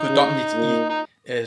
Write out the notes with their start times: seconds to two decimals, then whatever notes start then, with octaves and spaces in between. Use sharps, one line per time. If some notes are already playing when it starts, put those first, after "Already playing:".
Already playing: D#4
0.09 C#3
0.54 A#2
0.89 D#4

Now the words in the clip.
guddommeligt i øh,